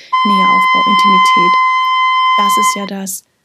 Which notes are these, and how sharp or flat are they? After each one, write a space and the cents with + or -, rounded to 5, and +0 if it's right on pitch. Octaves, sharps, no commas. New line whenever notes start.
C6 -25